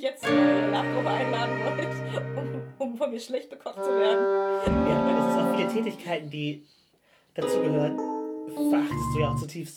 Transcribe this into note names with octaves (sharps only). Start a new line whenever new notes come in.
C2 D4 A#4 C#5 D#5 F5
G3 G4
F3 A3 A#3 C#4
C4 D#4 G#4 B4
A4
D4
C#2 A#2 C6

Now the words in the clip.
jetzt in eure Labgruppe einladen wollt, um, um von mir schlecht bekocht zu werden. Ja, es ist auch viele Tätigkeiten, die dazugehören. Verachtest du ja auch zutiefst.